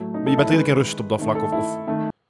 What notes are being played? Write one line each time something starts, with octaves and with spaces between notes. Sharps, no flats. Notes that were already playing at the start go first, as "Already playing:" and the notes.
Already playing: A2 F#3 A3
D#4
A4
E4
D#3 G#3 B4
D#3 A3
A4
E4
D#3 A3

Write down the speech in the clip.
Je bent redelijk in rust op dat vlak? Of, of...